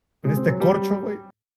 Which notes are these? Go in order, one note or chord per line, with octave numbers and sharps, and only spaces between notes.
G#3
C4
F#3
G3